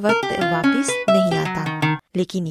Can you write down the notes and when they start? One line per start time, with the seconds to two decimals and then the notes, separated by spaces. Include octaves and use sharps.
0.09 A#4
0.23 G4
0.41 F4
0.64 C#4
0.88 B4
1.08 E5
1.31 G4
1.45 F#3
1.66 D#3
1.82 D#3